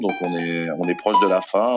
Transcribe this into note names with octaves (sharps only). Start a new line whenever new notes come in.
G5
G#5
G5
G#5
B5
G#5